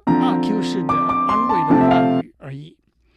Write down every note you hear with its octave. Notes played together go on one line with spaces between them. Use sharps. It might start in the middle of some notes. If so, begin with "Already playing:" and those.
D3 F3 C4 A#5
D6
D6
C6
A5
C3 F3 A3 C4 A5
E5
F5